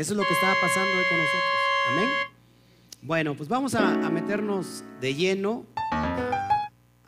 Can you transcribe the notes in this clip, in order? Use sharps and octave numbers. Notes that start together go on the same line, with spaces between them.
C#5 C6
A3 C#4 D#4 F#4 A4
A5
D#2
F2
B3
G5
G#5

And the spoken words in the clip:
eso es lo que estaba pasando hoy con nosotros. Amén. Bueno, pues vamos a, meternos de lleno a,